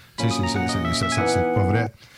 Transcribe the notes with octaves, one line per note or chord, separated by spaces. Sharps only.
A#2 F#3 A#3 C#4 B5
D#6
A#5
F#5
D#5
E5
E5
G#5
E3 B3 D#4 F#5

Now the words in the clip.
Tu sais, c'est, c'est, c'est, ça- ça- c'est pas vrai.